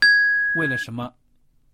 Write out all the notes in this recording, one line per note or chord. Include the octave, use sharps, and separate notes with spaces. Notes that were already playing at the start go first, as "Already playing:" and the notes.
G#6